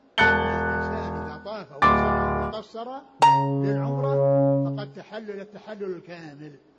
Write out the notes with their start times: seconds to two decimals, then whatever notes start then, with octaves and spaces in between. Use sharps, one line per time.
0.18 E1 A5 F#6 A6 C#7 G7
1.82 D1 C6 D6 A6
3.22 C#3 A#5